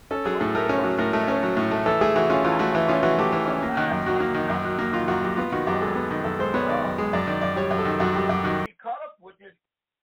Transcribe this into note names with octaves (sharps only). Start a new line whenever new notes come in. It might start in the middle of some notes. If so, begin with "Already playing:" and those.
C#4 A4
F#3 G#4
A2 A4
A3 A#4
C#4
F#3
A2 A#4
A3
C#4
F#3
A2
A3
E3 A4
A3 G#4
E3 F#4
C#4 F4
E3 F4
A3 F#4
E3
C#4 F4
E3 F#4
A3 G4
E3
C#4
A#3
D#3
F#2
F#3 F#4
A#3
D#3
F#2
F#3
A#3
D#3 F4
F#2 F#4
F#3 G4
B3 F4
D#3 F#4
F#2 G4
G#3 A4
B3
D#3
F#2 A4
G#3 C5
B3 C#5
D#3 D5
F#2
G#3
F#2 D5
D#3 D5
F#2 D5
G3 C#5
F#2
A4
D#3
F#2 F#4
G3 G4
F#2 G4
D#3 F#4